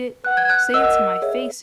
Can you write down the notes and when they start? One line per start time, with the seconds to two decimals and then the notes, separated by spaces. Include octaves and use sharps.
0.24 B4 F#5 F#6
0.37 G#6
0.50 F#6
0.73 A#4 D#5 F#5 E6
1.22 G#4 C#5 E5